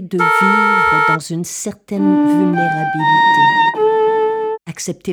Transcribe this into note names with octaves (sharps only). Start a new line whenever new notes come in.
A4 A#4
D4
G5
A#5
A4